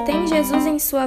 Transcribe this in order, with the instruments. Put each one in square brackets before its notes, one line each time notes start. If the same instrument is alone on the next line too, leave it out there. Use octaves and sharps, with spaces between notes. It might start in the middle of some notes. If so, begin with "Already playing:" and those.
Already playing: [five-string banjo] A#3
G3
G3
C4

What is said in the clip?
tem Jesus em sua